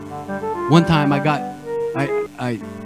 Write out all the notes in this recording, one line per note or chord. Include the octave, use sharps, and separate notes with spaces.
D3
G3
A4
F4
G3
G3
G3
B3
A#4
E4
G#4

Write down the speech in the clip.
One time I got, I, I,